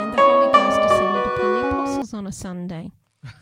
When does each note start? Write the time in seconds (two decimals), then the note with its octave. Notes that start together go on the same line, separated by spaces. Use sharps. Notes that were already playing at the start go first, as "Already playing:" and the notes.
Already playing: D#5
0.18 E4 C#5
0.42 C4
0.54 D5
0.66 G#3
0.90 F#4 D5
1.14 B4
1.39 F#4
1.63 C#4